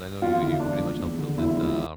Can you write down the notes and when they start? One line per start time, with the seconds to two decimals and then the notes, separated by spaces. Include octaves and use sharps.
0.22 E2 F4
0.41 D3 E4
0.60 E2 D4
0.80 F3
0.98 E2
1.19 D3
1.38 E2 E4
1.57 F3 E4